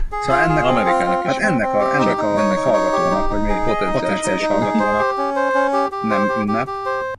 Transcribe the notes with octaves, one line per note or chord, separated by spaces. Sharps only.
G#4
F4
G#4
C4
F4
C4
C4
C4
C4
G4
D#4
D#4
C#5
D#4
C#5
G4
D#4
D#4
G#4
D#5
D#4
D#5
D#4
D#4
G#4
C5
G4
C#4
C5
C#4
G4
G4
C5
G4
G4
G4
C5